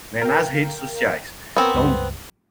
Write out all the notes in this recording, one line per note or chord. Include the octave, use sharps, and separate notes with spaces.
A#4 F5 G5
B3 C4 A#4 C#5 G#5
C#2 G2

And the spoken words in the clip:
né, nas redes sociais, então